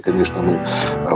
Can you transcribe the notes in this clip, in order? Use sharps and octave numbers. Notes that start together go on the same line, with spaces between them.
E2 B2 B3
B2 G3 D4 G4
D2 D3 A3 D4 A4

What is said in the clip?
конечно, мы а,